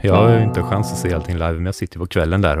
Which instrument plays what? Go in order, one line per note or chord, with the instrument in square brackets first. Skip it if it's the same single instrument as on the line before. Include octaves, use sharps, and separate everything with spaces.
[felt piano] F2 B2 D#5 F5 E7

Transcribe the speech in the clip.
Jag har ju inte chans att se allting live, men jag sitter på kvällen där